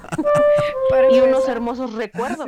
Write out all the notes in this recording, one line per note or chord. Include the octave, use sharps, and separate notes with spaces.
D5
C5